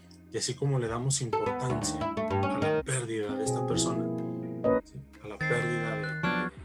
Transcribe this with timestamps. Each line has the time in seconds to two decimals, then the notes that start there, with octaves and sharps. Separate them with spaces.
1.33 A4
1.46 B3
1.70 D2
1.82 D#2
2.01 E4
2.17 A3
2.30 G2
2.43 C#4
2.62 D#3
3.29 C4
3.46 B2 G#4
3.72 F3 E4
3.95 A#3
4.64 A#3 C#4 A#4 B4 C#5 D#5
5.41 D#3 C4 A6 C7
6.04 F#6
6.23 F3 F#3 B3 D4 C#6 F6 G#6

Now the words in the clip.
y así como le damos importancia a la pérdida de esta persona, a la pérdida de,